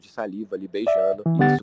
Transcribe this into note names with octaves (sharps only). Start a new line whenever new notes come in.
D5 E5
E3
D3 B3 G4 F#5 A6